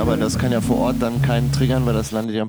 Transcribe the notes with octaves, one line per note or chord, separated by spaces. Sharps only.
E2 E3 F3 C4
A#2 F#3 G#3 A3
G#1 D#3 A#3 C4
C#2 C#3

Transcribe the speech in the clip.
aber nee, das kann ja vor Ort dann keinen triggern, weil das landet ja im